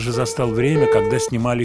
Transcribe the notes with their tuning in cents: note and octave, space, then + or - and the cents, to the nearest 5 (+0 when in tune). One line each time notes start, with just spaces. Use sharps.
A4 +45
A4 +20